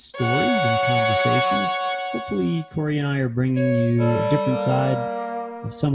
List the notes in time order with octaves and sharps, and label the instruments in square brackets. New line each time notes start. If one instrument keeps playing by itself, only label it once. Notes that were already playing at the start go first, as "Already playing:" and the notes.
[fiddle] C#5 F#5
[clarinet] C#5
[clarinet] G3 [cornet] A4
[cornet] A#3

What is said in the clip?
stories and conversations. Hopefully, Corey and I are bringing you a different side of some